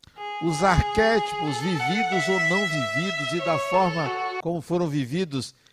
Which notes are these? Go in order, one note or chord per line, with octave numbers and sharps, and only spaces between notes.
G#4
G#4
A4
F#5
E5
E5
C#5
A4
F#4